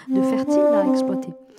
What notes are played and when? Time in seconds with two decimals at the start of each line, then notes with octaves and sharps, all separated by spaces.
0.08 C4
0.46 D4
0.84 C4